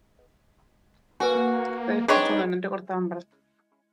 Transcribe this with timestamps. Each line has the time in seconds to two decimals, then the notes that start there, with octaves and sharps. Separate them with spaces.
1.20 A#3 F#4 B4 G#5
2.08 G#3 C4 D4 D#4 G#4 B4 C#5 D#5